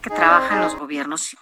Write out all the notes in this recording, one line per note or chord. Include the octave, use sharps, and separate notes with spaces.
D#4 G#4
D#5
C4 D5
D#4 G#4 D#5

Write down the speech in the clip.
que trabaja en los gobiernos